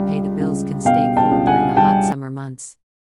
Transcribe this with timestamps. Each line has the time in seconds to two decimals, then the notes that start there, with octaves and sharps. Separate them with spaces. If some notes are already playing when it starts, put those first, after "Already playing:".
Already playing: C#2 G3
0.40 C#2
0.85 B2 F5 G5
1.17 G5 A5
1.31 C#2
1.47 F#5 G#5
1.77 G3 G5 A5